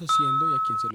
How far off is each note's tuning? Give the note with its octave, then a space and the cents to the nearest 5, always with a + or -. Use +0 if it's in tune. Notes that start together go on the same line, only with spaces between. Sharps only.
E6 -35